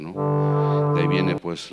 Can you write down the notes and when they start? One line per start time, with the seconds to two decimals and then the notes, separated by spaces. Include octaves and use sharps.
0.14 G2 D3
1.03 G2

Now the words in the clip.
¿no? De ahí viene pues